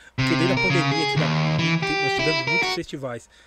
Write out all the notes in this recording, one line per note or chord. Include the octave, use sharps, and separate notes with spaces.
C3
A#4
C#3
G#4
D#2
E3
G4
E4
A#4
F#4